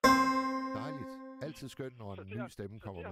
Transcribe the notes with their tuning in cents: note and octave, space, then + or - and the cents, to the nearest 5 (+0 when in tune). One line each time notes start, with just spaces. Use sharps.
C4 +20 C5 +0